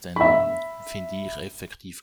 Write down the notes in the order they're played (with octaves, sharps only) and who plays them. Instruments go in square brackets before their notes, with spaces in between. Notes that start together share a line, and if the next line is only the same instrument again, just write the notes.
[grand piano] E5 B5